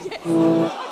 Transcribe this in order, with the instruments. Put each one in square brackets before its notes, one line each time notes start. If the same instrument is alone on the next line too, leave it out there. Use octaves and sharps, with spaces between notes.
[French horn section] C3 E3 F3 A3 E4